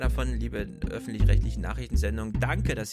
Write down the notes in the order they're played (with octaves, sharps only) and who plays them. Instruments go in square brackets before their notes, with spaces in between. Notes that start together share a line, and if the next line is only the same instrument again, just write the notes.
[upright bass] A#1
D#3
C4
F#1
A#1
D2
B1
C#3